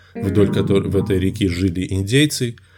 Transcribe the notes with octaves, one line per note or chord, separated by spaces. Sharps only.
G3 A#3
F3 G#3
D#3 G3
A#2 D3
G#2 C3
C3
G2 A#2